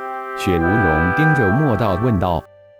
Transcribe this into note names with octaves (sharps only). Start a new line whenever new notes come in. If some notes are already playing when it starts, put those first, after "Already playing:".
Already playing: C4 G4
B3 E4 G4 G5
A3 E4 G4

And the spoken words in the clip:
雪无容盯着莫道问道